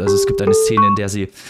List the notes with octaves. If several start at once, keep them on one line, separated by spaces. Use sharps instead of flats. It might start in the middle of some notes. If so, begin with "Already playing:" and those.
G4
A4
C#6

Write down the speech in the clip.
Also es gibt eine Szene, in der sie